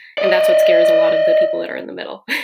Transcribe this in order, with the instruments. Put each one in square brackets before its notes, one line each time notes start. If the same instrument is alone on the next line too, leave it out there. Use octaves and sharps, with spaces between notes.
[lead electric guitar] D5 D#5